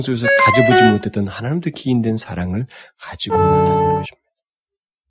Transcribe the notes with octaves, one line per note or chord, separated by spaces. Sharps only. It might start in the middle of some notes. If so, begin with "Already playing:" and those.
C#5
C6
E5
F#4
F#2 D3 A4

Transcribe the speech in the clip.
속에서 가져보지 못했던 하나님도 기인된 사랑을 가지고 나타내는 것입니다.